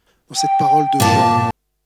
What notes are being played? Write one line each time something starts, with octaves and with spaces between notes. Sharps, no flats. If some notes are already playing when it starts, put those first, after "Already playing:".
G5
A#2 A5 D6